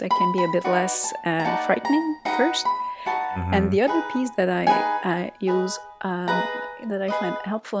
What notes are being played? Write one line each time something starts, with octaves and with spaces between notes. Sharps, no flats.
B5
B5
D#4 F#4 B4 D5
A5
A#5
D#4 F#4 B4 D5 A5
A#5
D#4 F#4 B4 D#5 A#5
B5
D#4 F#4 B4 D#5 A5
D#4 G#4 B4
D#4 G#4 B4 G#5
G#4 B4 D#5
G#4 B4 D#5 A#5
G#4 B4 D#5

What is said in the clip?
that can be a bit less uh, frightening 1st mm-hmm. And the other piece that I uh, use um, that I find helpful